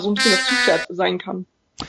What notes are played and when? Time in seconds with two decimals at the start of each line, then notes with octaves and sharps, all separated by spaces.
0.17 C4
0.47 B3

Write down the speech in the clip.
so ein bisschen das Zugpferd sein kann.